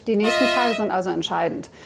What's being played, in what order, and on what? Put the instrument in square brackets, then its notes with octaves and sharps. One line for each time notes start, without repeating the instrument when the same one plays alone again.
[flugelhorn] F4 [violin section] D#5 E5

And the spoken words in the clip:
Die nächsten Tage sind also entscheidend.